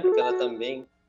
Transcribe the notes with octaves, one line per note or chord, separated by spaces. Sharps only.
F#4
A4
A5
F#4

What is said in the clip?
Porque ela também